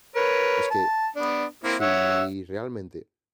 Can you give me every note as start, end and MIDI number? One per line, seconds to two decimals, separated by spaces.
0.16 0.68 70
0.16 0.68 71
0.16 0.68 73
0.70 1.07 81
1.16 1.45 59
1.16 1.45 62
1.64 1.75 58
1.64 1.75 60
1.64 1.75 64
1.81 2.23 73
1.81 2.23 76
1.81 2.23 78